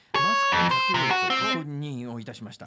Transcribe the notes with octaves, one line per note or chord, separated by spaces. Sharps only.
C#5
F2
C5
C3
F#4
C4